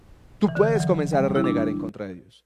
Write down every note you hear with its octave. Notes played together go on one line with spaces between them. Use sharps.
E3
D3
E3
F#3
E3
G3
E4
D4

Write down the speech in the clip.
tú puedes comenzar a renegar en contra de Dios.